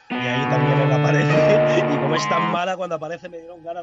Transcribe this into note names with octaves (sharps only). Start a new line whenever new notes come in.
B2 B3
D3
B2 A#3 D#5
G#2 C6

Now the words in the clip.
y ahí también él aparece, y como es tan mala, cuando aparece me dieron ganas